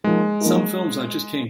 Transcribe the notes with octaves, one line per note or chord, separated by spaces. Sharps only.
F3 G#3 A#3 D#4
F3 A#3 D#4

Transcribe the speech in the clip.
some films I just can't